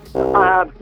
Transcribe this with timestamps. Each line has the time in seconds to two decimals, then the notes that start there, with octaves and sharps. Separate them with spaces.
0.15 C2